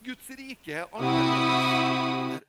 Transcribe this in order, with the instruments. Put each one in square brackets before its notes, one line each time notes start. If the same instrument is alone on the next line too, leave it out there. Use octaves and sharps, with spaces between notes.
[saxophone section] C3 [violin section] E4 F#4 D#6